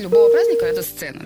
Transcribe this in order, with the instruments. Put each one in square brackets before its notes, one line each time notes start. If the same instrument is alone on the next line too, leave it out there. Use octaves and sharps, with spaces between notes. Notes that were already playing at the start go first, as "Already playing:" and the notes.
[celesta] A#4